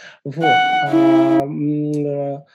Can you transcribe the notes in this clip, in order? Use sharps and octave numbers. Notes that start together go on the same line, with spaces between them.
F#5
E4